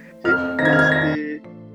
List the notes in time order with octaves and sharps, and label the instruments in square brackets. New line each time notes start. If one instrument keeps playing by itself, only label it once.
[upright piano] F2 F6
D#3 C4 D#4 A#6
G#6
F6
G#6
A#6